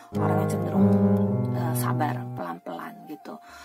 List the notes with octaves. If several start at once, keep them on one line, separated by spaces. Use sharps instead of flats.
G#2 D#3
G#2 G3
B2